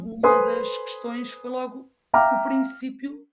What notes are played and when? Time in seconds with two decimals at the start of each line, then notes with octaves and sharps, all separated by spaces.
0.23 A4 B4 C5 G#5 C6 D#6
2.13 E5 F5 G5 A#5 D6 F6